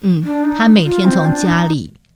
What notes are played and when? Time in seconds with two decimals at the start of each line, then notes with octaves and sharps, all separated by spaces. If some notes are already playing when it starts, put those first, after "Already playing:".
0.24 D4
0.44 D#4
0.85 F4
1.05 C4
1.26 D4
1.45 D#4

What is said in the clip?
嗯，他每天从家里